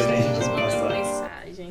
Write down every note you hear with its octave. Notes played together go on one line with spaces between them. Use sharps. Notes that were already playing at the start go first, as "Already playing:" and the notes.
Already playing: G3 D5
A#3
D4
G3 C5
G3 D5
A#3
G3 C5
D4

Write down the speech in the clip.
Estão gente. nos mandando passar. mensagem.